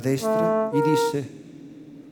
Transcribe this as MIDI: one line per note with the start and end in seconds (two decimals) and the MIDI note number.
0.22 0.68 57
0.73 1.08 70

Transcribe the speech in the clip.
destra, gli disse,